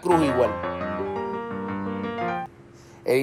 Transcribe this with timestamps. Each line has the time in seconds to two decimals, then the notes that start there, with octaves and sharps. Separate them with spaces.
0.11 F2
0.23 C#5
0.28 F2 D#5
0.45 F2 C5
0.63 F2 C#5
0.81 G2 D#5
0.99 G3
1.05 G#5
1.16 A#3 A#5
1.33 A#3
1.51 G2
1.68 G2
1.86 A#3
2.03 A#3
2.18 F3 F5
2.28 G5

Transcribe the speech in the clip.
cruz igual. El